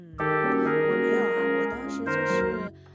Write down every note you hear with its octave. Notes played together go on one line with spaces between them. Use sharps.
D#3 G4 A4
G3 A#3 C#4 F#4
D#3 G#4 A#4
G3 A#3 C#4 F#4
G#3
C#4 F4
G#3
C#4 F4
D#3 A#4 C5
F#3 A#3